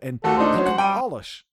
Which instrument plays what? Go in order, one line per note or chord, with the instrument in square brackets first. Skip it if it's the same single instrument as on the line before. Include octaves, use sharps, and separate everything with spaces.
[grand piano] D#2 A3 F#4 [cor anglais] A4
[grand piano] A3 D4 D#4 [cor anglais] C5
[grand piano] F#3 C#4
F#5
[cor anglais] G3 [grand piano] G5 D#7